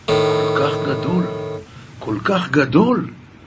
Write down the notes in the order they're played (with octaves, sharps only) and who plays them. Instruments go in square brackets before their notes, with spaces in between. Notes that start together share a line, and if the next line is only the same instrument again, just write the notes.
[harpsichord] A2 D#3